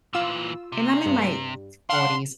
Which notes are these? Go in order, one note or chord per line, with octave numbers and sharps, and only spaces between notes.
A#2 E3 F4 E6
C3
G2
D4 F5 F#5 C6